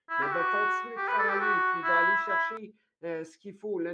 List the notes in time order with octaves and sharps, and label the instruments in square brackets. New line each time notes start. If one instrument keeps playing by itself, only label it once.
[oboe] E4
G4
F#4
G4
B4
A4
G4
F#4
E4
E4